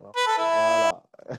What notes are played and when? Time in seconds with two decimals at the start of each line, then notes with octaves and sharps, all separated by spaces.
0.16 B4
0.27 A4
0.38 E4